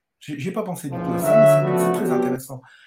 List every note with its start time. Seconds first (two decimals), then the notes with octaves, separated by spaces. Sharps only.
0.90 F#1 C#2 F3
1.23 D3 F#3 E5
1.62 C#3 F3 A3 B3 D4 F#4
1.99 F#3 B3 C4 D4 G4